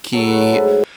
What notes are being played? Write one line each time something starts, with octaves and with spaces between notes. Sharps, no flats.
F#3 A4
B4
A3
A4
G#2 B4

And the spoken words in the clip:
כי